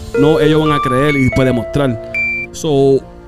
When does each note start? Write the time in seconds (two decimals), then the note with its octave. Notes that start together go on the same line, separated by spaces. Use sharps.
0.14 A#4
0.66 D6
1.09 C#7
1.32 E5
2.14 D7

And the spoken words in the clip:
No, ellos van a creer y después demostrar. So,